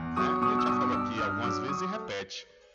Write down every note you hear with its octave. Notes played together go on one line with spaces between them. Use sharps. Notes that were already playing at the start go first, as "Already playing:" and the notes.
Already playing: E2
F#3 C#6 D#6
B2 C#6 D#6
E6
G2 C#6 D#6
G2 D6 E6
G2 D#6 F6
F#3 D6 E6
F#3 C#6 D#6
A3